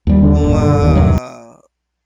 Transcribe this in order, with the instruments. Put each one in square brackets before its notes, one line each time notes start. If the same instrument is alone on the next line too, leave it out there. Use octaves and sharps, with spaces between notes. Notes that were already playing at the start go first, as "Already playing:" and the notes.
[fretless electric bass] D#2 G3
[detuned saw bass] D3
[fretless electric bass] F#1 A#2
[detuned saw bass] D#2
[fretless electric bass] G2 B2 F#3